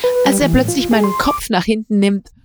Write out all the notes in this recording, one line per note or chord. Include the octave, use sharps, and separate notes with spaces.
B4
G3
E3
A2
F4
G#4
C6
D6